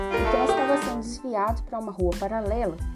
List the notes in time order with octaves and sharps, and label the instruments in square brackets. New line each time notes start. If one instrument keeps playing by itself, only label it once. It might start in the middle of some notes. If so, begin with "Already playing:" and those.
Already playing: [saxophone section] G3
F4
[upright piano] A#4
[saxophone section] A3 [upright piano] A4
[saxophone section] A#2
[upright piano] G4
[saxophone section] D#4
[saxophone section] D3 [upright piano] D4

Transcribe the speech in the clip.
o trânsito estava sendo desviado para uma rua paralela